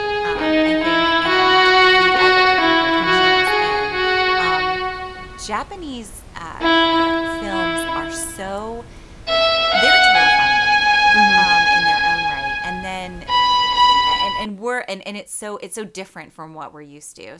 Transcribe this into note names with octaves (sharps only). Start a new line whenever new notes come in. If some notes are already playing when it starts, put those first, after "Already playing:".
Already playing: G#4
D#4
E4
F#4
F#4
E4
F#4
G#4
F#4
E4
E4
E5
F#5
G#5
B5
B5